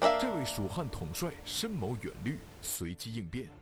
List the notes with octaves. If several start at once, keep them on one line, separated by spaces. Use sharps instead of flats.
A#3 D4 A#4 E5 F5